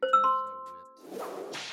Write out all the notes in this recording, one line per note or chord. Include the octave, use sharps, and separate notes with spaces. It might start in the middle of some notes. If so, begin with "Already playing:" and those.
C5
E6
C6